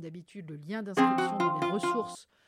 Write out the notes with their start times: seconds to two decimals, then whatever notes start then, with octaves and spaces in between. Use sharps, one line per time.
0.97 F3 C4 G#4
1.18 F#4
1.40 F4
1.62 F4
1.83 F4